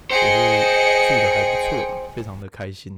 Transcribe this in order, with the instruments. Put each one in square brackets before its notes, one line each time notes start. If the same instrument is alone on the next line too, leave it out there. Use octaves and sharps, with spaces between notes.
[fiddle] G#4 G5 [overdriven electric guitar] C5 [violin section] D#5 C#7